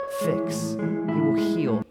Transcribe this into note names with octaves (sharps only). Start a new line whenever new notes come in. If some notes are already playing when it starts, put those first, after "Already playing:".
Already playing: C#5
E3 G#3
A2
E3 G#3
A2 E4
G#3
A2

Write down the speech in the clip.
fix he will heal